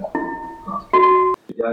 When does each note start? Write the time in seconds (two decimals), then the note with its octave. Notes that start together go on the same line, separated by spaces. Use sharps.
0.15 E4
0.93 F#4